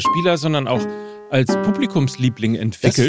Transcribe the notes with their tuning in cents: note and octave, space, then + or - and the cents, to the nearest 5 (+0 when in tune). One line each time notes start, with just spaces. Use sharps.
C6 +25
G#3 +10
G3 -15